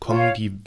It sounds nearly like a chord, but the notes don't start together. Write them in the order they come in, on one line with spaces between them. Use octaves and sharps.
F4 C#5 F5